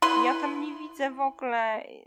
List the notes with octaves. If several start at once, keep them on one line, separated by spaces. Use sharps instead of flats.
E4 B4 C6